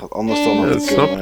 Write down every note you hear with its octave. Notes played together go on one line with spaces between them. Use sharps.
D4
C#4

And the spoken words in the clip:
Want anders dan Ja, had dat ik snap hem...